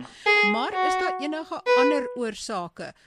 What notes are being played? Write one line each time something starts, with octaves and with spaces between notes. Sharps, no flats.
G#4
F#4
B4